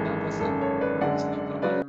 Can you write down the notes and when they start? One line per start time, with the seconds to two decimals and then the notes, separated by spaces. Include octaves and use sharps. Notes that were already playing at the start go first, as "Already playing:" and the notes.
Already playing: G#1 F#2 E3 G#3 A4
0.40 G#1 F#2 C#3 A4
0.60 A4 C#5
0.81 B4 D5
1.01 F#2 D3 G#3 D5 F#5
1.62 C#3 F#3 B4 D5